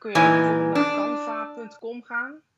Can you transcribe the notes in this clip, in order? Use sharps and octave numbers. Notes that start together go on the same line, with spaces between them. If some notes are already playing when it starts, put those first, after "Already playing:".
A#2 E3 D#4 G#5
D4